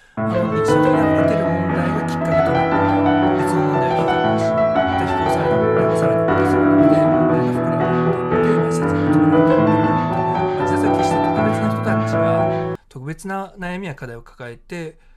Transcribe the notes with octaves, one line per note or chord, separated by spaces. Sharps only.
A2
C5
A2
A4
D#3 B4
C5
F#2
D#5
E3
F#2
E2
E2
F#2 E5
E5
F#5
E3
G5
G2 A5
G5
E3
F#5
F#3 G5
A5
F#3
G5
E3 A5
G5
E3
F#5
A2 G5
E5
A2
E5
F#2 F#5
G5
F#3
A5
E3 G5
B4
A2
A4
E3
E3
G2 F#4
F#4
G2
E4
D#3 E4
E4
E2
F#4
B2
E2 E4
E2 F#4
E2 G4
E2 A4
E2
G2
D#3
E3 B4
C5
A2
A5
E2 A5
F#3 G5
A5
F#3 G5
G2 A5
E3 G5
G5
E3 A5
G5
A2 G5
A2
A2
E3
F#3 G5